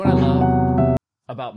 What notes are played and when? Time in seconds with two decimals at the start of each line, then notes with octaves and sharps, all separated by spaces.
0.05 E2 C3 F#3
0.41 F#5
0.78 C3 F#3 E5